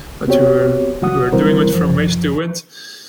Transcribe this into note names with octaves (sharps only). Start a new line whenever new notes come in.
B3 C4 F#4 G4 C#5
C#2 F#3 F#4 F#5 D#6
E3 G3 C4 E4 A#4 C5
F#2 F3